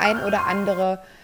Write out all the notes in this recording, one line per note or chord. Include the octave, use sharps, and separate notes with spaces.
F6
G6
D#7
C6
C7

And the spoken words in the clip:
ein oder andere